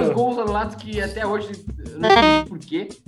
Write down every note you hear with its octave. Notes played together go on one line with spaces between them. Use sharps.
A3
G4
A#3
D#4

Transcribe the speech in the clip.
dois gols anulados que até hoje eu não entendi por quê.